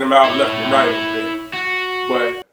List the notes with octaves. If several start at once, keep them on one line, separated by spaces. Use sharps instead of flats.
E4 C#5
F#4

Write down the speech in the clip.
them out left and right over there. But